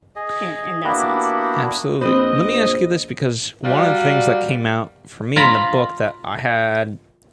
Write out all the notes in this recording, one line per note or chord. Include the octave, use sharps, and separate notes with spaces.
G#4 D#5
A#3 B3 D4 E4 F#4 G4
A#1 C4 B4 C5 D#5
F#3 G3 D5 F5
F4 A#5 B5